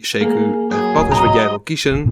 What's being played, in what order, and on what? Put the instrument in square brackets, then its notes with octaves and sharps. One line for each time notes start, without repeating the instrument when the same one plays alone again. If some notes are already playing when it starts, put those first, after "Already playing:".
[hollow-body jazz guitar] A#3 [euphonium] G#4
[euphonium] F#3 [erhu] G#4
[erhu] D#5 [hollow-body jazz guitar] A#5